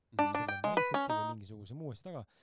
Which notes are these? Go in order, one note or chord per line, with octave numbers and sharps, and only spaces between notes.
D4
D4
G5
G#3
B4
C#4
D#4